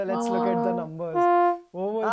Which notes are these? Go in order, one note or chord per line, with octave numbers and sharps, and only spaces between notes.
A#3
F4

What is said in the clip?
है let's look at the numbers वो बोलता